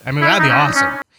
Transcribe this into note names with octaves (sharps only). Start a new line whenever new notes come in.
E4
D#4
C#4
D4
C#4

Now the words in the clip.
I mean that'd be awesome.